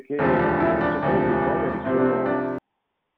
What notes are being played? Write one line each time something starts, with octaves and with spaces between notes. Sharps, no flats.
E1 D2 C3 F3 C4
D4
E4
D4
E1 D2 C3 F3
C2 C3 F3 C4
D4
C4
D4